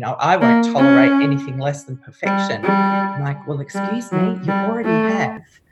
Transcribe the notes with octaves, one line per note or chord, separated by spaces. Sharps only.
A#3
C#4
G3
G3
G3
F#3
G3
A3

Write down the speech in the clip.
know i won't tolerate anything less than perfection. I'm like well excuse me you already have.